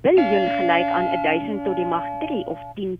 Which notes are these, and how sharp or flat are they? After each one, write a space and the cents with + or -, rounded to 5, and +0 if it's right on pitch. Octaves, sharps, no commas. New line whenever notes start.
D4 -45 F5 -25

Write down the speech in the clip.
biljoen gelyk aan 1000 tot die mag 3 of 10